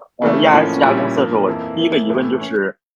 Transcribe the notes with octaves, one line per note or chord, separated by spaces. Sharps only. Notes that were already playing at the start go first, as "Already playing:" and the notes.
C#3 E3 A3
A2 F3 A#3 C#4
A#2 G3 C#4 E4
G2 F3 A#3
F2 E3 A#3 E4
F2 E3 A#3 E4
A2 E3 A3 E4
C#4